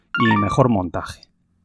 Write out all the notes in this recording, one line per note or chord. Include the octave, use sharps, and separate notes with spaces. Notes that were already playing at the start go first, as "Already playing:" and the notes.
F6
C#6
A6
A#5
D6